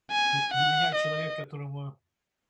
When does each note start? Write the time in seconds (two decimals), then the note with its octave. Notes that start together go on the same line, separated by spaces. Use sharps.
0.12 G#5
0.54 F#5
0.95 D#5